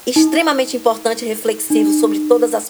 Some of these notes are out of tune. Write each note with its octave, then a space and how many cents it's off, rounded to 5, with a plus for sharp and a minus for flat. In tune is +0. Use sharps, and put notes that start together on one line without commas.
D#4 +30
D#4 -40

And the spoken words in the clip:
extremamente importante e reflexivo sobre todas as